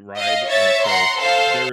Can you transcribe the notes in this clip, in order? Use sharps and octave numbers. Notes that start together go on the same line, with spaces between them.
D#5 F5
C#5 E5 A6
F#5 A#5 C6
A4 C5 F5